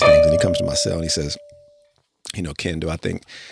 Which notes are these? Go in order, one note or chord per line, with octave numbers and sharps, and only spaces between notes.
D5 D#5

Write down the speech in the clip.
things. And he comes to my cell and he says, you know, Ken, do I think